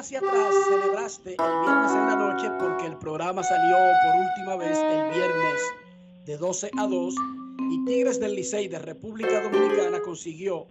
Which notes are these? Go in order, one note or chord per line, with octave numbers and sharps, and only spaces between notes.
G4
E3
C#4
F#4
F#4
F#5
D#4
B4
C4
D6
C4
B4
F#4 A4 C5
D4 G4 C5
G#4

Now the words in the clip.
hacia atrás celebraste el viernes en la noche porque el programa salió por última vez el viernes de 12 a 2 y Tigres del Licey de República Dominicana consiguió